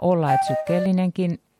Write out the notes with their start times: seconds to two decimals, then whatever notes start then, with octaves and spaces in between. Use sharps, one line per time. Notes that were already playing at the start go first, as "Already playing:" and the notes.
0.28 G5
0.47 D#5
0.66 D5